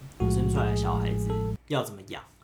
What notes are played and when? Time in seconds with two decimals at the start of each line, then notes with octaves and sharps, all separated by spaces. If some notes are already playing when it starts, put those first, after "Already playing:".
0.20 B1 A2 F3 G#3 F#4
0.57 G#4
0.93 A1 A2 F3 G#3
1.30 A4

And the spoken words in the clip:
嗯、我生出来的小孩子要怎么养，